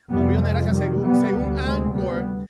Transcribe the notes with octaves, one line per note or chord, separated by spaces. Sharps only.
F2 C3 G3 B3
F3 G#3
D#3 G3
G3 B3
D2 C3
G#3 C4
G3 B3